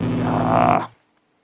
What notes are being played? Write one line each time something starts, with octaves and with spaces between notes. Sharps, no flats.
A1 B2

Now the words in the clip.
いや